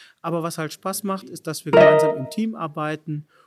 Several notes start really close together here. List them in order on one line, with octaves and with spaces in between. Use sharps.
A#4 E5 D#5